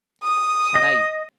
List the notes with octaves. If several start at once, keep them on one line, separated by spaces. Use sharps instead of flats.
D#6
D#5